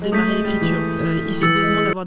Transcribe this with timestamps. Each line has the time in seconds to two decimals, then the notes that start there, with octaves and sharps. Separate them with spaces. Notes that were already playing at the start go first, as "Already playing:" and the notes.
0.02 G#3
0.12 A3 D#6 G6 B6 D#7
0.28 G#3
0.45 G3
0.61 E3
1.41 E3 E6 A6 C#7
1.62 G#3
1.74 G#3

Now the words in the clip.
démarrer l'écriture. Euh, J'ai besoin d'avoir